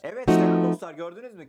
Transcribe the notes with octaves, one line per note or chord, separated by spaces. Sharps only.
F3 A3 C4 D#4 F#4